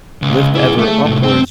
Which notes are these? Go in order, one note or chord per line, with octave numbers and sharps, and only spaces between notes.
C#2
E4 G#4
A3
A2 C3
C4 C5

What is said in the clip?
Lift ever upwards